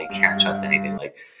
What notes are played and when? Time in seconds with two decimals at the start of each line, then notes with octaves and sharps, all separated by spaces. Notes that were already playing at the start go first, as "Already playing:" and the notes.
Already playing: F5
0.10 G2
0.36 G2
0.63 G2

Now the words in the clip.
You can't trust anything. Like